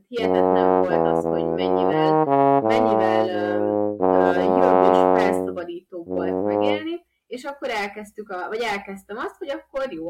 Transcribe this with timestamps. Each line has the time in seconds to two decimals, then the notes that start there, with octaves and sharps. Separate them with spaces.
0.19 F#2
0.89 E2
1.23 E2
1.57 F#2
1.92 D#3
2.26 C#3
2.62 A2
3.31 G#2
3.99 F#2
4.34 F#2
6.08 F#2
6.42 G#2